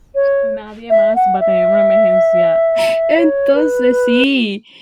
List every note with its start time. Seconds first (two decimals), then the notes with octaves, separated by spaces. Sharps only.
0.15 C#5
0.90 E5
1.16 F#5
1.40 E5
3.17 C#5
3.55 B4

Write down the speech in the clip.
Nadie más va a tener una emergencia. Entonces sí.